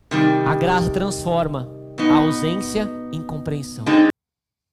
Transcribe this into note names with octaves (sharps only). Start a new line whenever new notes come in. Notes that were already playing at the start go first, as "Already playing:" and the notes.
C3 D#3 G3
B2 B3 D#4
D3 G#3 C4 D#4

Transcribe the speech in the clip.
A graça transforma a ausência em compreensão.